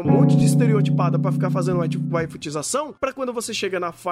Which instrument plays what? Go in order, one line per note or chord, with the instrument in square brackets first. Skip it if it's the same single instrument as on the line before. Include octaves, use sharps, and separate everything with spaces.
[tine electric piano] D3 D#3 F3 B3 C#4